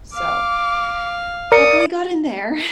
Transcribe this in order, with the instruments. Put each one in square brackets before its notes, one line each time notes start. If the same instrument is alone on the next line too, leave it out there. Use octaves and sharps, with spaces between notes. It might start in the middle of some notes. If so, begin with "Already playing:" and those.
[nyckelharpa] F5 [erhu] D6
[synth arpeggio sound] A#4 [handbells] D5 C#7 [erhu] D#6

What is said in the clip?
So luckily got in there.